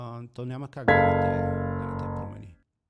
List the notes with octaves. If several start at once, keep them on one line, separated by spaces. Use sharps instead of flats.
F#1 A4 F5 G#6 B6